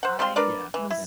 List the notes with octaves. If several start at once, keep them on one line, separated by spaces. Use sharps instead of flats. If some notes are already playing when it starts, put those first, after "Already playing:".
C5 F#5
G3 C4 F4 C6
D4 A#4 B4 D5
E3
E4